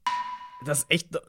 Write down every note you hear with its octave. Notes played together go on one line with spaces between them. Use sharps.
B5